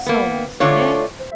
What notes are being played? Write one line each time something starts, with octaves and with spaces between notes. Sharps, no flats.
A#3 B3
D3 A3 D4 F4 C#5